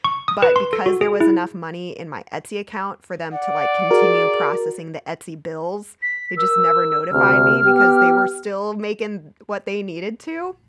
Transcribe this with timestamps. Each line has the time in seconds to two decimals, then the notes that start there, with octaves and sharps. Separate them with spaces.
0.04 C#6
0.28 D#6
0.42 B4
0.56 C6
0.73 A4
0.86 F#4
1.01 G#4
1.20 E4
3.32 D5 F#5
3.91 F#4 G#4 A#4
6.02 B6
6.37 A#4 E6
7.12 D2 C3 F6
7.66 B3 G4